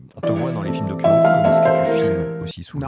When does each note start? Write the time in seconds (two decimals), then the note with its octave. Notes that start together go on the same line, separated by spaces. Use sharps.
0.23 E3 D5
0.64 A3 C4
1.04 E3 E5
1.25 F5
1.45 A3 C4 E5
1.65 C5
1.85 E3 A#4